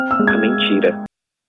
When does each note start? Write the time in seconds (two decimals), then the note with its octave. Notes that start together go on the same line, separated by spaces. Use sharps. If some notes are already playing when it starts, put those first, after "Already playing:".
Already playing: C4 F6
0.11 E6
0.19 G#3
0.27 G#6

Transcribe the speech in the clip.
a mentira.